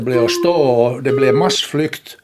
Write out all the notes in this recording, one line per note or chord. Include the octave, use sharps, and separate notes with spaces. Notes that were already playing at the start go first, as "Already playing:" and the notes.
F4
G#4